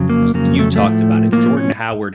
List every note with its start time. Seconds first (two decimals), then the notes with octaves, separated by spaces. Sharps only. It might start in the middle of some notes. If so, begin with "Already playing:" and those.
Already playing: F2 C#3 F#3
0.10 A#3
0.34 F2 C#3 F#3 A#3
0.59 A3
0.76 A3
0.83 A2 F3
1.32 A2 F3 A#3
1.57 C#4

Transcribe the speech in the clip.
you talked about it, Jordan Howard